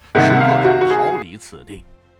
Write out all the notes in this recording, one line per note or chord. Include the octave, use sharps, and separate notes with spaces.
C2 C3 D#3 F#5
F#5
F5
F#4
F#4
G#4